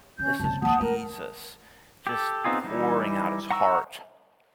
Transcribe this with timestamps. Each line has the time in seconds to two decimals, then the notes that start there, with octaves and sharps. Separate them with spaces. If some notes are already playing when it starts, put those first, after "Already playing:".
0.19 D#3 C#4 G6
0.40 F#1 C2 A5
0.62 D#2 E3 F#5 A5 D#6
0.81 A3 A#4
2.07 G4 A4
2.45 B3 C4 D#4 F4 G#4
2.64 E3 G3 D#4 E4
3.51 F#5 A#5 C#6 E6